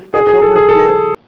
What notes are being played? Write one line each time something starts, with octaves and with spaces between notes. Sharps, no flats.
G#4
G#4
A4
G#4
A4